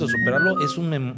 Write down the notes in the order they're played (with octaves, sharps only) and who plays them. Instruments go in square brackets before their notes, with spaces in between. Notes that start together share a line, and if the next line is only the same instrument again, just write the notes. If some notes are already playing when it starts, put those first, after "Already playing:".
Already playing: [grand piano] A#2
[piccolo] G#6
A#6
[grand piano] F#3
[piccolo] F#6
[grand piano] C4
[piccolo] D#6